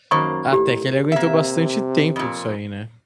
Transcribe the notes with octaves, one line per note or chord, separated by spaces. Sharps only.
F#2 D#3 A#3 C5 B5 C#6
A2 G4
C3 A#3 E5
F2 A#2